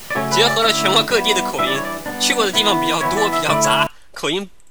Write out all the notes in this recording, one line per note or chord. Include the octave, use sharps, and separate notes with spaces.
D5
C#3 F#3 A3 C#4 C#5
B4
D5
D3 A3 C#4 E4 E5
G3 B3 E4
E3 G3 D4 E5
D5
C#5
D5
G3 B3 D4
E3 B3 E4
E3 B3 E4 C#5
D5
E5
D3 A3 E4 D5
C#5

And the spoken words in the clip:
结合了全国各地的口音，去过的地方比较多，比较杂，口音